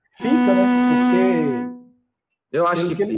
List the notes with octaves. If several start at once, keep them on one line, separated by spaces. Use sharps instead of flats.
B3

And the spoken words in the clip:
fica, né? Porque. Eu acho que, que ele...